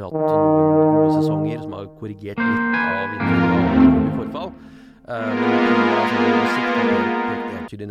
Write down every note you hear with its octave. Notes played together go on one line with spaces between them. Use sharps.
D#3
A#3 C5
B4 G#5
F2 G#2 A#3 F4 A#4
D#2 A3 C4
G#3 A#3 B3 F4 A#4